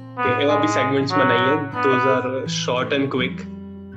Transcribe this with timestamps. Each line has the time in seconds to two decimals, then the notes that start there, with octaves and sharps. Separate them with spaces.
0.18 B3
0.49 G#3
1.11 F#3
1.74 B3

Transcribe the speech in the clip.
કે એવા બી સેગમેન્ટ્સ બનાવીએ those are short and quick